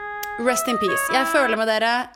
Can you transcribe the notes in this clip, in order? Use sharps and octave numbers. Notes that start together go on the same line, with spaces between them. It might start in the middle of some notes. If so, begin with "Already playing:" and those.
Already playing: G#4
E5
D#5
C#5
E4